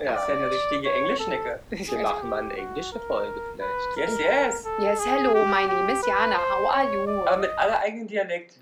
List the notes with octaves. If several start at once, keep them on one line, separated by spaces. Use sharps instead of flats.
D5
C#5
A4
G#4
G4
F#4
A#4
B4
A#4
A4
G#4
G4
G4
B4
C5
C#5
D5
D#5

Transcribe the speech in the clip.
Ja. Das ist ja eine richtige Englischschnecke. Wir machen mal eine englische Folge vielleicht. Yes, yes. Yes, hello, my name is Jana. How are you? Aber mit aller eigenen Dialekt.